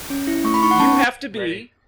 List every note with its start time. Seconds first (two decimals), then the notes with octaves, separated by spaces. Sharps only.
0.10 C#4
0.27 E4
0.44 A3 C#6
0.54 B5
0.63 D#4 C#6
0.71 F#5
0.80 C#4 A5